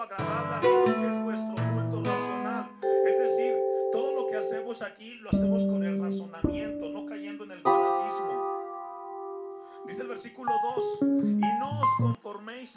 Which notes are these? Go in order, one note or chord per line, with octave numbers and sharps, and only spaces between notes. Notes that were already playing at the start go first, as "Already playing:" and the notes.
G2 D3 E3
F4 F#4 B4
A3
A#2 E3
G#3 B3
G4 A4 C5 G5
G3
D4
F4 G4 B5 D#6
G#5
G#4
C#4
G#3
G#5
A2
C6
A#2